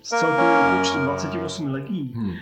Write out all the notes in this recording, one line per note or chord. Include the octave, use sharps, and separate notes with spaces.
A#3 A#4
C#4
F#2
F#2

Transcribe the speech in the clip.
Z celkového počtu 28 legí hmm.